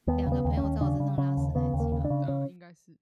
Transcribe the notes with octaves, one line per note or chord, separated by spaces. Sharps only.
D#2 B3
C#3
B3
D#2
C#4
D#2
C#3 D4
C#3
C#3 C#4
D#2
C#3 B3
D#2
A#3
C#3
D4
C#3
C#3 C#4